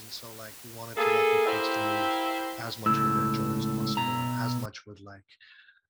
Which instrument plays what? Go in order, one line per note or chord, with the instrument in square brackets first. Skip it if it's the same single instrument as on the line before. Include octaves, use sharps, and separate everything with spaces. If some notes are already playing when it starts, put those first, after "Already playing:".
[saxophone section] A#3 G#4 A4
E4 G4 A#4 C5 E5 F5
[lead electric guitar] C#2 A2 [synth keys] E6
[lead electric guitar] B2 A#5